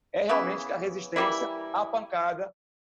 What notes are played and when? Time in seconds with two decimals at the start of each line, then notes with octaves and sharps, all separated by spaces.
0.29 C#3 E3 B3 E4
1.16 E3 G3 A#3 E4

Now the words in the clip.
é realmente que a resistência à pancada